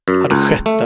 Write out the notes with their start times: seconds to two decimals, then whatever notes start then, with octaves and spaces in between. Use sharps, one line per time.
0.08 F#2
0.31 C#2
0.66 A3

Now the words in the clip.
hade sjätte